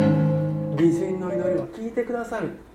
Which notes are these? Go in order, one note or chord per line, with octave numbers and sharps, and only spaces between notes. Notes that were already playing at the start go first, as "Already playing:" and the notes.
Already playing: G#2 D#3 G#3 C#4 C5
D5
C#5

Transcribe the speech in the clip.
義人の祈りは聞いてくださる。